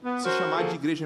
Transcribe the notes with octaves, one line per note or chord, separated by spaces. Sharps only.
B3
C#4 F#4 A#4 C5
D3 F3 A#3 F#4 G#4 A4